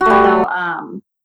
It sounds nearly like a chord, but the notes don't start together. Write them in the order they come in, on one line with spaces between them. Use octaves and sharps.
F#4 A3 G3